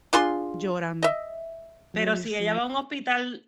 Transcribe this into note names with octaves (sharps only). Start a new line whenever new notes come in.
D4 F4 G#4 C6
D#5 E5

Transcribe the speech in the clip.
Llorando. Pero si ella va a un hospital,